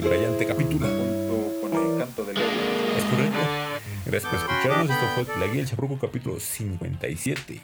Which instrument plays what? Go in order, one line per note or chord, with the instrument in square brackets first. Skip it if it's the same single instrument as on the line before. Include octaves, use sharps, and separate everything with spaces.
[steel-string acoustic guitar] E4 G#4 C5
[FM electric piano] D#2
[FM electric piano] G2 [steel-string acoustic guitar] E4 C#5
[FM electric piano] E3 A#4 D5
[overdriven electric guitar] G#3 A#3 [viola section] D4
[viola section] D#5
D3 D5
[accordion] E2 B3 A4 D6 G6
C#4 F#4 G5 B5 C6
E3 D4 G4 D#5 D6
D3 B3 G5 B5 G6
A4 D5